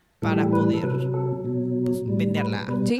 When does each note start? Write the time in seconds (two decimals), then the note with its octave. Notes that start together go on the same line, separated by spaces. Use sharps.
0.22 A2 E3 G3 A4
0.31 G4
0.40 A4
0.53 B4
0.73 A4
0.83 C3 F#3 B4
1.14 A4
1.45 B2 F#3
2.06 A2 G3
2.37 B4
2.68 B2 G3 B4